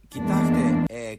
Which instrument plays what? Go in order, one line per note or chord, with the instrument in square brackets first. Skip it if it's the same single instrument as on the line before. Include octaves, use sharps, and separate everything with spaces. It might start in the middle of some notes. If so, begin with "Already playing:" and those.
[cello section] E2 G#3 A#3 D4